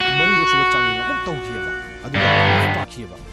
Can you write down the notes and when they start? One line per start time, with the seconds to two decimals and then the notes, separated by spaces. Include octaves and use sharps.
0.01 F#4
2.15 G2 B3